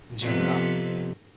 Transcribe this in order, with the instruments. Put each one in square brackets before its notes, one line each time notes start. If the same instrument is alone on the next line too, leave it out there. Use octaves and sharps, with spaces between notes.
[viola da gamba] F2 C3 B3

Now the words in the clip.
潤が